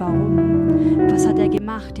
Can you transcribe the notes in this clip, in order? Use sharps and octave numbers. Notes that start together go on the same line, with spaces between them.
E2 C#3 F#3 A3 E4
E4
D#4
F#4